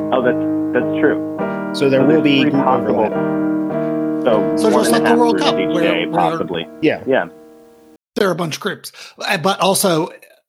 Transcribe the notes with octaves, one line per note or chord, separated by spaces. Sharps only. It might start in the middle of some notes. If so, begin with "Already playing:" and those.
Already playing: G#2 D#3 G#3
G#2 D#3 G#3
G#2 D#3 G#3
D#3 G3 A#3 E4 A#4
D#3 G3 A#3 E4 A#4
D#3 G3 A#3 E4 A#4
D#3 G3 A#3 E4 A#4
D#3 A#3 E4
D#3 A#3 E4
D#3 A#3 E4
D#3 A#3 E4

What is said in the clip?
Oh, that's that's true. So there so will be group possible, overlap. So, so just like the World Cup, where, day, where, possibly. Yeah, yeah. There are a bunch of groups, but also